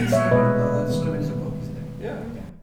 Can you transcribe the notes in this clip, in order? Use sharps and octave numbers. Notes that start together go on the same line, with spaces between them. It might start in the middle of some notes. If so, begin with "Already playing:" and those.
Already playing: A#2 G3 B3
C#5 E5
B2 G#3 B3 B4 D#5
D#3 G3 B3